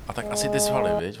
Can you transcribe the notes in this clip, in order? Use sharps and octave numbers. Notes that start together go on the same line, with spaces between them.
G#3